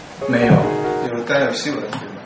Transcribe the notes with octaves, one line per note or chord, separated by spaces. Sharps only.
G#4 C#5
F#4 A#4
D#4 G#4
F#4 A#4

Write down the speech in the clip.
没有。有带有西文对吗？